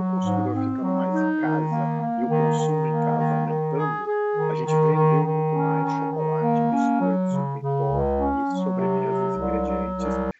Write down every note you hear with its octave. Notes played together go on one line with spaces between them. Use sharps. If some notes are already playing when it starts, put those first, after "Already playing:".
Already playing: F#3
G#2
C4
F#3
D#4
D#3
A#3
A#3
D#3
D#3
A#3
D#3
D#3
G#4
G#4
D#3
D#3
D#3
D#3
C#4
D#3
D#3
A#3
C#4
F#3
C#3
C#3
C#2
C#4
F#3
C3
F#3
C2
F#3
C2